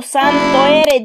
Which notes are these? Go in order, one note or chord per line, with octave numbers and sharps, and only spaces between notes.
F#1 D4 E4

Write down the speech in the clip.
Santo eres